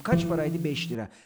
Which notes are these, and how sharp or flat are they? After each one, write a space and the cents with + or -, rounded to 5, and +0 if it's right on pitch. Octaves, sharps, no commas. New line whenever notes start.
E3 +30